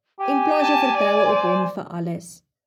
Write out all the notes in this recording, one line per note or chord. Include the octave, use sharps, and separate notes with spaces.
G4 G#5
A5
D5
C5